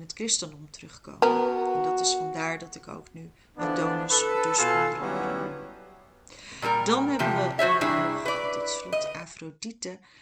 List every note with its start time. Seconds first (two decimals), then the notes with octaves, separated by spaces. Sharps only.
1.22 B3 F#4 A#4
3.57 D3 E3 F3 B3 D4
4.10 A4 B4
4.57 B2 F4 A4 F5 G#5 A5
5.00 F#3 G3 B3 C#4 E4 G4
6.62 A#2 G3 A4 A#4
7.19 E2 C3 F3 G4
7.59 F#4 C5 C#5 E5
7.81 C3 G3 D4 E4 G#4
8.26 B4 D5
8.92 D#5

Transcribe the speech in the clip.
het christendom terugkomen. En dat is vandaar dat ik ook nu Adonis dus onder andere noem. Dan hebben we uh, nog tot slot Afrodite